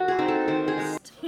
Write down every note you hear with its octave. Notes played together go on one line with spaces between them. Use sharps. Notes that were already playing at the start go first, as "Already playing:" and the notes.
Already playing: F#4
G#4
C4 D#4
A4
D#3 C5
G#4
G#3 D#4